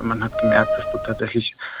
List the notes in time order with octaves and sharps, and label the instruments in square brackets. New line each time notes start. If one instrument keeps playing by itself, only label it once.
[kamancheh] D#5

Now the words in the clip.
Man hat gemerkt, dass dort tatsächlich